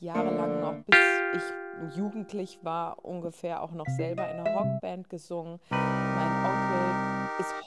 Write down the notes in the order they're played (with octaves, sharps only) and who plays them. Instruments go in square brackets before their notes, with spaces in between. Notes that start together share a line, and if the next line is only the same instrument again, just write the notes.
[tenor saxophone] D3 [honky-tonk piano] A3 A#3
[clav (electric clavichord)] F4 G4
[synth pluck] C3 F5 B6
E4 C7
[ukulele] D#5 [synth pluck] E5 F#5 E7
[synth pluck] G#3 [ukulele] E5
[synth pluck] C3 G3
[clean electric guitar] C2 B4 [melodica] D#4 G4 A#4